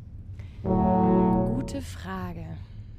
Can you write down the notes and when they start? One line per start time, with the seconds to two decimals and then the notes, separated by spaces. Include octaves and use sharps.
0.66 D1 A2 F#3
1.03 E1